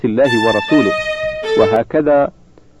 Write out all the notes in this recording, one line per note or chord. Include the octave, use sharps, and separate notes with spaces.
A5
D#5
A4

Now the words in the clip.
الله ورسوله. وهكذا